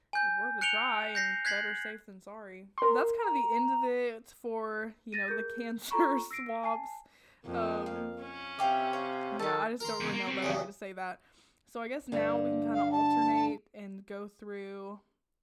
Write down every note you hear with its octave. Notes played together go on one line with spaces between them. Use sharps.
G#5 G6
F#6 C#7 D7 F7 G7
G6 A#6 C7
F#6 G#6 B6 C7 F#7
A#4 C6
A#5
A6 A#6 D#7
G#4 A#4 G6
F4 A4 A#5 B5 C#6
E6 A#6 C7 D7
G#5 A5 C7
F2 A#3
F5
C#4
C3 E5 F5 G5 D6
C#5 F5
D#3 A4 A5 E6
A#4 A#5 C6
E2 C#3
A#3
G3 C4
E2 G2 C#3
G2 D3
F5
A5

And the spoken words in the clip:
it was worth a try and better safe than sorry. That's kind of the end of it for, you know, the cancer swabs. Um, yeah, I just don't really know a better way to say that. So I guess now we can kind of alternate and go through